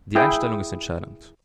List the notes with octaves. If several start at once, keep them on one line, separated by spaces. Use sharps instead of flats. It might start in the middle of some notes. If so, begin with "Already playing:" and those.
E4 G#4 G5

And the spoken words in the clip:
Die Einstellung ist entscheidend.